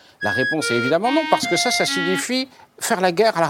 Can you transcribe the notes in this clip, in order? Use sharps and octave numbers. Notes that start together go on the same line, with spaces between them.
G#6
A#4
D#4
F5
C#4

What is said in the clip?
La réponse est évidemment non, parce que ça, ça signifie faire la guerre à la